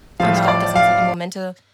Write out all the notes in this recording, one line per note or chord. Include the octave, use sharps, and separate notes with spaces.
A2 F3 F5
D5
F5